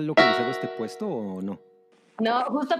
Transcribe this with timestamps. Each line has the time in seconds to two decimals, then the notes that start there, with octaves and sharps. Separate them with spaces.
0.17 F#4 A#4 E5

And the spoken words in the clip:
localizado este puesto o no? No, justo